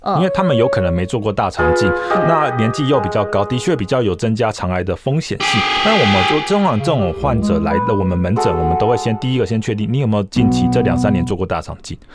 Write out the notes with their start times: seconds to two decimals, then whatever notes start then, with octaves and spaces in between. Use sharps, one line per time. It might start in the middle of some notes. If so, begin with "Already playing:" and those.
0.19 C#5
1.58 F4 G#4 B4
2.10 G4 G#4 D#5 F#5
2.93 G#3
5.41 G4 G#4
6.78 C#3
6.98 G4
7.15 C#2
7.42 G#3
7.70 B4
8.36 G#3 F#4 A4
10.36 B1 B2 B3